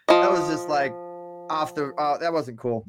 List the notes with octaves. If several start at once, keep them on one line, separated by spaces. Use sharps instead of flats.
F3 D#5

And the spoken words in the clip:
That was just like off the. Uh, that wasn't cool.